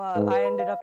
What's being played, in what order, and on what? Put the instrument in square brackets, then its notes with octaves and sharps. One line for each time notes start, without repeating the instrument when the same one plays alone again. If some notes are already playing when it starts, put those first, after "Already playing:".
[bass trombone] G#2 [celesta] B4
[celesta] B4
B5
F5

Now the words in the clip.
uh, I ended up